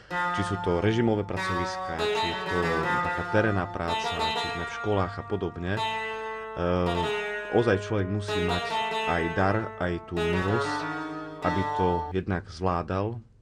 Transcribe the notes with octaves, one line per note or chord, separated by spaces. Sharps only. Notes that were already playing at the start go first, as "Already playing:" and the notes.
F3
F#3
G#3
A3
F#3
F#3
E3
F3
F3
A3
A#3
A3
A#3
A3
A#3
A3
G#3
G#3
A#3
A3
A3
G#3
F#3
C#3
D3
D#3
D3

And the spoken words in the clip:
Či sú to režimové pracoviská, či je to taká terénna práca, či sme v školách a podobne. E, ozaj človek musí mať aj dar, aj tú milosť, aby to jednak zvládal